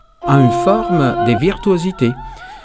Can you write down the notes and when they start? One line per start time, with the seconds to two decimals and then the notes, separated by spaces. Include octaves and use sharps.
0.23 F4
0.90 F4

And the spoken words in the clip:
à une forme de virtuosité.